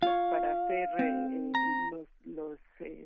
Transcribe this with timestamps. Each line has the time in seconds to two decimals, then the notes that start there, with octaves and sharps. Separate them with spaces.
0.03 F4 C#5 F5
0.99 C4
1.55 A#5